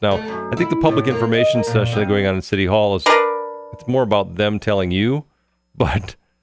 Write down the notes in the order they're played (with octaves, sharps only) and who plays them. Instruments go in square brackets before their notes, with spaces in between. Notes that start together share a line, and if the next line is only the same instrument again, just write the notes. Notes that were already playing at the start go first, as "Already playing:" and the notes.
[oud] A3
F#2
E4
A2
A#3
D#5
A#3
A#2
F2
[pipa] D4 A#4 B4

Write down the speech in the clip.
Now, I think the public information session going on in City Hall is it's more about them telling you, but